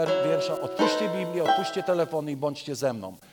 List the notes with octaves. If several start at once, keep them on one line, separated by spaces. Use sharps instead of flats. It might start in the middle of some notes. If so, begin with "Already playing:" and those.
F#3 E4
D#4 A4 B4 C5
E5 G5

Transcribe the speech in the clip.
wiersza. Otwórzcie Biblię, otwórzcie telefony i bądźcie ze mną.